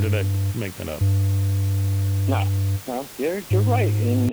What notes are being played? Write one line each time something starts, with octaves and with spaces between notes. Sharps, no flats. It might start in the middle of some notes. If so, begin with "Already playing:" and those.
Already playing: G2
G2
G#2